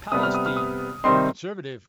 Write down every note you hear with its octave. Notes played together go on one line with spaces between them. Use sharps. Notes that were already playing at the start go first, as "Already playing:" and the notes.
C3 G3 B3 D#6
F6
D#6
F6
D#6
C3 D#3 G3 C4 D#4 C6